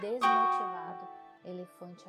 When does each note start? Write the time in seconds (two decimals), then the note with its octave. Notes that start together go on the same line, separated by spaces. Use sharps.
0.21 F#4 G5 C#6 D#6